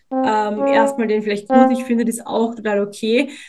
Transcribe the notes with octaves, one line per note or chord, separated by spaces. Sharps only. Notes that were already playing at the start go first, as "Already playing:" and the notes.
C4
C#4
C4